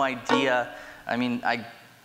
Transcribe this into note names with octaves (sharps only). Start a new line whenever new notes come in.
D4 A#4 C#5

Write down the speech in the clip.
idea. I mean, I,